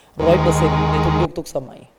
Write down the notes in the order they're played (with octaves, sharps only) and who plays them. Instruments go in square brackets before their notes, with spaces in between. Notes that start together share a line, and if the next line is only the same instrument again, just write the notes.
[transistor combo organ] D#2 D#3 G#3